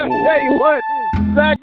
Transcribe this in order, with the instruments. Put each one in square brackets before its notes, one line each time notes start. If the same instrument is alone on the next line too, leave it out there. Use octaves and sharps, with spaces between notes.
[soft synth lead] A5
[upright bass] E2 G#3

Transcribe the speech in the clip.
I tell you what, Zach